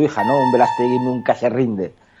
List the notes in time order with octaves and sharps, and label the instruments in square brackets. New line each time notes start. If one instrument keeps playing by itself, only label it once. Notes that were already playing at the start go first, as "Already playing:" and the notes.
[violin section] A5 [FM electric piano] A#5